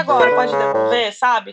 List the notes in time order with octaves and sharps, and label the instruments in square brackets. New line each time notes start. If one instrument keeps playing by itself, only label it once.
[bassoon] B2
[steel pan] B4
[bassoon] D3
C#3
A2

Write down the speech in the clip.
agora? Pode devolver, sabe?